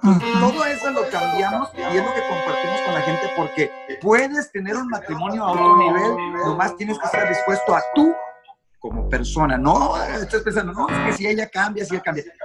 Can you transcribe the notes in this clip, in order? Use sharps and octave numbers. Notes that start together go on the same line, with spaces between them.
A#3
E5
G5
C4 C#5
F3 C6
B4 D#5 F#5
G1
A#1 C#3